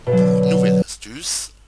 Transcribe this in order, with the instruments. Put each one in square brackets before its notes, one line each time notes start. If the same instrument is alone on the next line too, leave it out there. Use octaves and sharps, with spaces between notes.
[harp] B2
F#3
D3